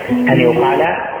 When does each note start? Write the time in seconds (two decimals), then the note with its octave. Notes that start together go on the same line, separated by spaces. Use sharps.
0.09 B3
0.32 E3
0.56 F#4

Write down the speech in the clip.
أن يقال